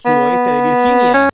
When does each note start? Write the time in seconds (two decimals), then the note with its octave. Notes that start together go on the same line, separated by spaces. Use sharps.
0.05 B3
1.14 C#4